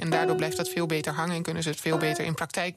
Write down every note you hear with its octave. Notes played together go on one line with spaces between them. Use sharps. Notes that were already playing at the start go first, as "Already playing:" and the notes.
F#4
F4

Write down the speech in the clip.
En daardoor blijft dat veel beter hangen en kunnen ze het veel beter in praktijk